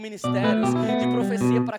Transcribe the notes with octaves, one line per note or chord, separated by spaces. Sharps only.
B2 D5
A3 B4
B2 G4
E4
A3
B3
B2
G3
B2